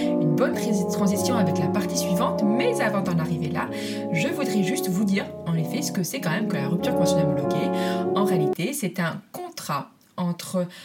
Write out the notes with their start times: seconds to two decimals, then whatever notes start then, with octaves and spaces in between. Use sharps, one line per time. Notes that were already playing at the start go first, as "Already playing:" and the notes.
Already playing: F3 B3 D4 F4
0.50 F#2 F3 G#3
1.13 G#2 F#3 C#4 F4
1.75 F2 F3 G#3 D4
2.38 C#3 G#3 C#4 F4
3.01 F2 F3 B3
3.63 A2 G#3 C#4
4.26 D3 G#3 C#4 F#4
4.90 F2 D3 G#3
5.52 C#3 F3 B3 D4 F4
6.14 D3 F3 G#3
6.77 F2 D3 F#3 C#4
7.40 A2 F#3 C#4 F4
8.03 D3 G#3 C#4 F#4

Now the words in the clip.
une bonne transition avec la partie suivante. Mais avant d'en arriver là, je voudrais juste vous dire en effet ce que c'est quand même que la rupture conventionnelle homologuée. En réalité, c'est un contrat entre